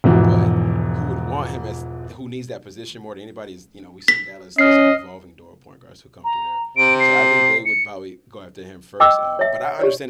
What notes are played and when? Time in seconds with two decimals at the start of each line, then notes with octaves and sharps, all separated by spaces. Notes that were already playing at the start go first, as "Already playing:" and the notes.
0.04 E1 G#2 E3 F3 F#4
4.08 B6
4.59 C#4 D#5 F6 C7
6.24 A#5
6.77 C3 D7
7.00 C7
7.65 C#7
9.00 D#5 G5 D6 E6
9.39 C#5 E5
9.79 G4 C#5 D5